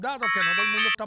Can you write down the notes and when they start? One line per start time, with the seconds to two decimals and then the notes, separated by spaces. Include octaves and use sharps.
0.23 C#6 E6 G#6 A#6 C#7
0.40 E6 G6 G#6 B6 E7 F#7
0.58 C#6 D7
0.77 D#6 A6 C#7 D7 F7 G7